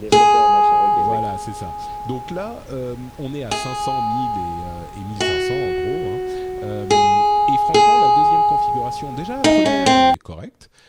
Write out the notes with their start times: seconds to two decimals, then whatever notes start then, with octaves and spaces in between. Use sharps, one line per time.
0.12 G#4
3.51 G#4
5.20 F#4
6.91 G#4
7.74 G#4
9.44 D#4
9.66 C#4
9.86 C4